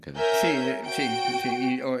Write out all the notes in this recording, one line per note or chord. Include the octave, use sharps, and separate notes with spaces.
A#4 C#5 E5 G#5 G6
F#4 G5 D7